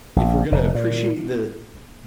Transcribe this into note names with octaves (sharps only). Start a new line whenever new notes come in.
A#1
F1
A#2